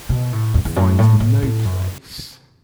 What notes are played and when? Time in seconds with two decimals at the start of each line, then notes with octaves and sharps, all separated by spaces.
0.09 B2
0.32 A2
0.54 E2
0.65 E2
0.76 F#2
0.99 A2
1.20 A2
1.42 A2
1.65 F#2